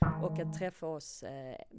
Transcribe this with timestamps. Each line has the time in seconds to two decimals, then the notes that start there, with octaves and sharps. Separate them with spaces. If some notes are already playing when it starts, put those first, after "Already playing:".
0.02 D#3 E3 G#3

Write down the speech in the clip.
och att träffa oss eh,